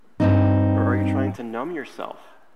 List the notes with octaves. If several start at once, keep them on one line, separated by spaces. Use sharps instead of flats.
G2 C4 D#4